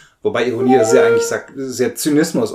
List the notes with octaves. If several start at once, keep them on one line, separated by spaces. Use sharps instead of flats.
G4
G5
E5
A#4